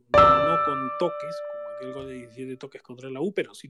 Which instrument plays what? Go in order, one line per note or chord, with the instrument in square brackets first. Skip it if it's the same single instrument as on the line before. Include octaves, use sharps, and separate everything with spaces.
[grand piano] D5 E6